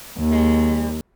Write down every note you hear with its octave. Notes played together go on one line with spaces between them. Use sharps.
D#2